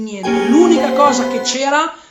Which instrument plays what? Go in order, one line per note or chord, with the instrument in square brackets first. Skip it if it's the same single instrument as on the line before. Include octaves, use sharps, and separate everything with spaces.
[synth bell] A#3 C#4 G4 G#4 G5 G#5
C5 F#5 B6
B3 C5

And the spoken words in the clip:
niente. L'unica cosa che c'era,